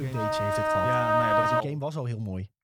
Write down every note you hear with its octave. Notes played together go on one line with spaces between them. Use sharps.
D#4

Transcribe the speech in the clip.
PS5-update heeft het gehad. Ja, nou ja, dat die al- game was al heel mooi.